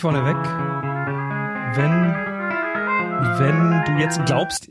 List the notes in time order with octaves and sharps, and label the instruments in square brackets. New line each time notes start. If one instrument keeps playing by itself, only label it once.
[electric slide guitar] C#3 [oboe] E4
[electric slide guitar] E3
C#3
[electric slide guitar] C#3 [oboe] E4
[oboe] F4
[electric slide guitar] C#3 [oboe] G4
[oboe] G#4
[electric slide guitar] G#3 [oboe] G#4
[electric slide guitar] C4
[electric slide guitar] E4 [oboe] G4
[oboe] G#4
[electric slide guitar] G3 [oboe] G4
[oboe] G#4
[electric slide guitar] G3
[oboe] F4
[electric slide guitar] E4 [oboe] F4
[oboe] G#4
[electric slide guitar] G#3 [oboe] A#4
[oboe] C5
[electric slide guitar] F3
[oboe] E5
[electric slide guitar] F3 [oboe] F5
[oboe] E5
[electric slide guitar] G#3 [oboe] C#5
[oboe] E5
[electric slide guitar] F4 [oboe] G#5
[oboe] A#5
[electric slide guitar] E3 [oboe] A#5
[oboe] G5
[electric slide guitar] E3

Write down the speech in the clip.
vorneweg, wenn wenn du jetzt glaubst,